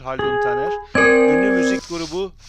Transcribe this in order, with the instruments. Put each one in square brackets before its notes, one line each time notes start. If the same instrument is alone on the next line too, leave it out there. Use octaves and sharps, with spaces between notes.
[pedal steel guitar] G#4
[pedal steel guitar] C4 D5 G#5 [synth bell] A#4 G#6